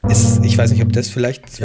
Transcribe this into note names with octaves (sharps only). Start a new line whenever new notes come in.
G2 A#2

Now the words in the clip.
Ist, ich weiß nicht, ob das vielleicht ja.